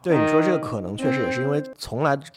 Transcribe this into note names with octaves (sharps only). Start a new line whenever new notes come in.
D#3
C4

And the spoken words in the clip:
对你说这个可能确实也是因为从来